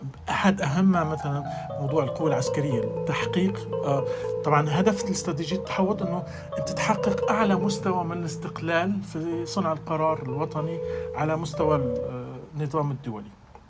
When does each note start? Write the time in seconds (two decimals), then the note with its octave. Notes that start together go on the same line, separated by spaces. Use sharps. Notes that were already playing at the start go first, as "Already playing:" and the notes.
0.17 E2
0.55 C#3 E3
0.93 E2 F#5 G#5
1.20 F5 G5
1.32 C#3 E3
1.45 E5 F#5
1.69 A2 C#5 D#5
1.89 C5 D5
2.08 E3 C5 D5
2.21 C5
2.27 B4 C#5
2.40 B4
2.46 A2 A#4 C5
2.71 A4 B4
2.84 E3
2.97 A4
3.22 A2 A#4
3.48 A4
3.60 E3
3.73 A#4 C5
3.88 C5
3.98 A2 A4 B4
4.24 A4 B4
4.37 E3
4.49 A#4
4.75 F2 A4 B4
4.96 B4
5.00 A#4
5.13 C#3 E3
5.50 F2 A#4 C5
5.65 D#5
5.77 C5 D5
5.89 C#3 E3
6.02 D5 E5
6.27 F2
6.52 C#5 D#5
6.65 C#3 E3
6.77 C5 D5
6.98 B4
7.03 F2 A#4 C5
7.22 A#4 C5
7.41 C#3 E3 A#4
7.61 A4
7.80 A2
8.18 E3
8.56 A2
8.93 E3
9.32 A2 A#4
9.70 E3
10.02 A#4
10.09 A2 A4
10.28 A4
10.33 A#4
10.46 E3
10.58 A4 B4
10.84 E2
11.22 C3 D#3
11.54 D5
11.60 E2 B4 C#5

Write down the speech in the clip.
أحد اهمها مثلا موضوع القوة العسكرية تحقيق آه، طبعا هدف الاستراتيجيه التحوط إنه أنت تحقق أعلى مستوى من الاستقلال في صنع القرار الوطني على مستوى آه، النظام الدولي.